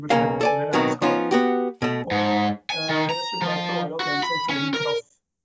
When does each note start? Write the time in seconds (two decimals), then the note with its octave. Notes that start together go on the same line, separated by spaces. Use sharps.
0.10 B1 C#3 A#3 F5
0.41 A4 D5 G#5
0.73 B2 D#3 F#3 B3 C4
1.02 F3 B3 C#4 D#4 F4
1.31 B3 F#4 G4
1.82 B2 A3
2.11 G#2
2.70 G#5
2.89 D#3
3.10 A#5
3.42 F3
4.00 F#4
4.23 B5
4.49 C#4
4.74 A#4